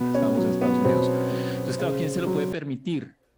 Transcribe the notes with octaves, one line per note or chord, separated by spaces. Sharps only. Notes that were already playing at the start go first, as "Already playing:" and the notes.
Already playing: B2 B3
C#4
F#3
B3
B2 C4
F#3
C#3
F#3